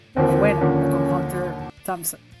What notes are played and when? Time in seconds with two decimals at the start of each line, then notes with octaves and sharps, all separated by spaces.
0.16 D#2 D3 F3 A#3 C4
0.61 D#2 D3 F3 A#3 C#4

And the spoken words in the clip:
o bueno, o con Hunter Thompson